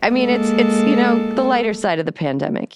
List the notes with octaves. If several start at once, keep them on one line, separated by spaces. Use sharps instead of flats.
G#3 A#3 A4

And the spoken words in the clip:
I mean, it's it's you know the lighter side of the pandemic.